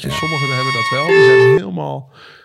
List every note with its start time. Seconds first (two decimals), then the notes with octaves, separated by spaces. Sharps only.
0.13 A#5 C#6
1.09 G4 A4